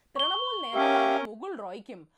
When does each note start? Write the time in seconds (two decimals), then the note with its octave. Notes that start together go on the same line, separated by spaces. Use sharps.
0.16 C#6 G7
0.74 C#4 G4 A#4 E5 F5